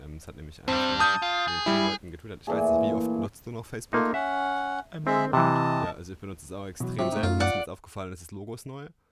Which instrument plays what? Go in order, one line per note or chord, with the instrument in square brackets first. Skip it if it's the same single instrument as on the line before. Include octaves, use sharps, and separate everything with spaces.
[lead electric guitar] G2 G3 [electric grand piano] C4
[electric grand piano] A5 D#6 G6
[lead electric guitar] F4
G#4
[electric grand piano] G3 E4
[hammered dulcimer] A#2 E3 A3 G#4
[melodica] A3 F4 [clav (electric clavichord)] A#3 D#4
[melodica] C#4 F#5 [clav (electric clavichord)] E5
[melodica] G#3 G#4 E5 [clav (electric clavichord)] C4
[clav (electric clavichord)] C3 E3 [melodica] D#5 A5
[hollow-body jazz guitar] B2 E3 F#3
[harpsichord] C3 [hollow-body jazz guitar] F#3 F4
[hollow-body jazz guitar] A3 D#4
[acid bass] F#2 [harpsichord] F4
[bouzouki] D5 F#5